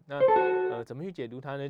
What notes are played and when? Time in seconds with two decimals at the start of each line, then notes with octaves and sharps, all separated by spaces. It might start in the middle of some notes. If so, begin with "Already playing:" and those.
0.20 C5
0.28 A4
0.36 F#4